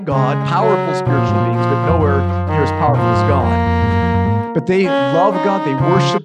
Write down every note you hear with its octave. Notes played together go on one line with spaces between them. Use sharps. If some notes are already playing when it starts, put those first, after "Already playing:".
C#3 G#3
F#3
B2 F3
A#2
G#2
A#2
F3
F2
F#2 F3
D#3
B2
F3
A#2
G#2
F#2
F2 A#3
F2
G#2
F#2
F2
F#2
G#2
C#4
D#4
C#3 F3
C#3